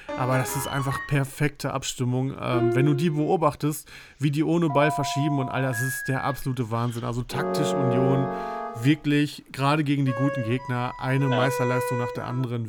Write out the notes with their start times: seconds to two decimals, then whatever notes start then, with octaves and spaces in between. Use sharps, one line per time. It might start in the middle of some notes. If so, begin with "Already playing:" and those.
0.09 D4
0.32 G#4
0.48 F2
0.64 F#7
0.79 C#6
0.91 A#6
2.53 F4
4.68 F5 B5
5.73 G#6
7.32 F#2 A3 A#3 G#4
10.07 C#5
10.58 B5
11.18 B4
12.15 E4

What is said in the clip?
Aber das ist einfach perfekte Abstimmung. Ähm, wenn du die beobachtest, wie die ohne Ball verschieben und all das ist der absolute Wahnsinn. Also taktisch Union wirklich gerade gegen die guten Gegner eine ja. Meisterleistung nach der anderen.